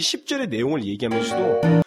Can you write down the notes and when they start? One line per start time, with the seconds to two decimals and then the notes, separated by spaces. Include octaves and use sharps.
1.11 A#3 C#4 F4 G5
1.31 F#4 D5
1.42 A#4 F5
1.63 D#3 E3 D4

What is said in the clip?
10절의 내용을 얘기하면서도